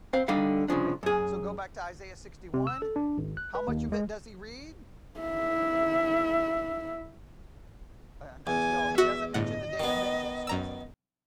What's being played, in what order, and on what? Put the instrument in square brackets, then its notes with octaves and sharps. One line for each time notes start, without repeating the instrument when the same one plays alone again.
[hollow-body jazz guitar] C4 C5 F5
D3 G3 D#4 F5
C2 C#3 F3 D4
F#2 G#4
[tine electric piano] C3
E6
A4
D4
G#1
F#6
B4
D#2
G#3
[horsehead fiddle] E4 E5
[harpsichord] E2 [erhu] G#5
[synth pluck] F#4 [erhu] E5
[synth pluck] G1 A2 F#5 [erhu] D#5
[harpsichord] D#3 B3
[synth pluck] F#2 A#5 E6